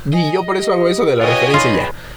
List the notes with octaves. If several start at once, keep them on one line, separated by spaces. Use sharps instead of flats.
D#5 G#5
G4
F4 G4 B4 C#5 D#5 G#5
D#4 F4 G#4 B4